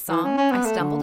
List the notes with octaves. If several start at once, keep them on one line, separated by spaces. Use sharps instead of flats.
E3
C#4
C#4
B3
A3
D3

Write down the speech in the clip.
song, I stumbled